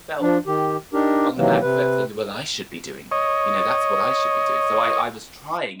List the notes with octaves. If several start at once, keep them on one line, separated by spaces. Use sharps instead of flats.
F3 D4
D#3 G4
D4 D#4 G4 A#4
C3 D#3 E3 F#3 A#3
C3 B4
C#5 D#5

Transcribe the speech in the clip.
felt on the back foot thinking, well, I should be doing that. You know, that's what I should be doing. So I, I was trying